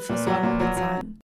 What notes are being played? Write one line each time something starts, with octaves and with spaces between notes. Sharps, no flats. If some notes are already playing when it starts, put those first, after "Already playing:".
Already playing: B4
A#2
F#3
A#2
F#3
F#3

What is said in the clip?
Versorgung bezahlen.